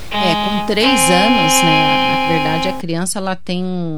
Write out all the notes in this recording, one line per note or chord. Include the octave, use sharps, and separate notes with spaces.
G#3
C4 G#5